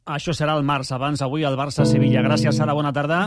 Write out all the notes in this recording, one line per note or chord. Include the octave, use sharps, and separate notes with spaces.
B2 D3 A3 D#4 B4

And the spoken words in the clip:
Això serà el març, abans avui el Barça-Sevilla. Gràcies, Sara, bona tarda.